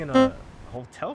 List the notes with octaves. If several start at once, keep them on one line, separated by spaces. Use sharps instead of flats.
C4